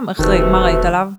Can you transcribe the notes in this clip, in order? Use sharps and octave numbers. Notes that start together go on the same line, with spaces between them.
E1 C3 D#3 A3 F#4 B4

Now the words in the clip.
איך מה ראית עליו?